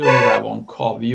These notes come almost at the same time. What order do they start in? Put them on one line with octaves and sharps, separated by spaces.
A5 B4 C#5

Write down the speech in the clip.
و روانکاوی